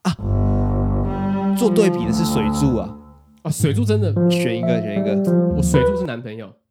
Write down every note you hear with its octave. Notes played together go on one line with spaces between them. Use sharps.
G1
G3
F3
D2
G#2
F3
E5
G3
F3
D#2
B4